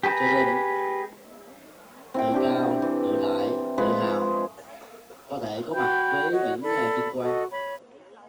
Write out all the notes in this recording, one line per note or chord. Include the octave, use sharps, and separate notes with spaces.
G4 G#4 B4 A5 A#5
C4 E4 G5
C4 D4 G4
E3
F3 G#3 B4
F#4 G5 B5 G6
F#4 C#5 D#5
A4 D5 B5
F#4 A4 D#5
C#5 B5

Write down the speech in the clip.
Cho nên, tự cao, tự đại, tự hào có thể có mặt với những à, vinh quang